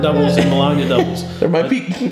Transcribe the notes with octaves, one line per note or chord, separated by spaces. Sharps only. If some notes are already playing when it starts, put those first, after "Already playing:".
Already playing: F2 C3 F3 G#3 G#4 C5
A#4 D5
G#4 C5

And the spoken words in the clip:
doubles and Melania doubles. There might be